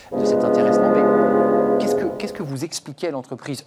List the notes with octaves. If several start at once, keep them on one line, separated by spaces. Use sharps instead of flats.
E2 G2 C#3 F3 G#3 B3